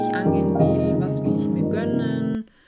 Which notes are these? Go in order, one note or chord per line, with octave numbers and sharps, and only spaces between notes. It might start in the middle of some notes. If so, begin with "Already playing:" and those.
Already playing: A#2 G#3 D#4 G5
F2 D#3 G3 A#3 C#4
F5
F2 C3 D#3 G#3 D#4 D#5
C#3 G#3 D#4
G#2 D#3 G#3 C#4
G2 F3 A#3 D#4
C3 D#3 A#3